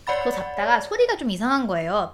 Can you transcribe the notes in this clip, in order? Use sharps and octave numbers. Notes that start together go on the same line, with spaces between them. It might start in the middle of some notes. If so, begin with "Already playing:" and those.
C#5 D5 F#5 B5 A6